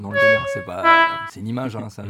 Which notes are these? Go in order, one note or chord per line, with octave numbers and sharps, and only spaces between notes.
C#5
E4